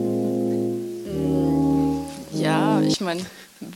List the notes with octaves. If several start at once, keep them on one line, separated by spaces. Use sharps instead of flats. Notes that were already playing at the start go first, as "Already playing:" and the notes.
Already playing: A#2 G#3 C4 F4
D#2 D#3 A#3 C#4
D#3 G#3 C4 D#4